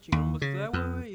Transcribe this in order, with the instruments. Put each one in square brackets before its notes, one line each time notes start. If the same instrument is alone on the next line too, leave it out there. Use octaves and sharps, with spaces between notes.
[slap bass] D#2
C#3
F2